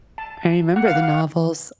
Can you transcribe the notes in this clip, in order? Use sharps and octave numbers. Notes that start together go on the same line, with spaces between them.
A5
F#5
F5
F#5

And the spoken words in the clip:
I remember the novels.